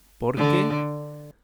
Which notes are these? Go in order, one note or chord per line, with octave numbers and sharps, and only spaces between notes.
D3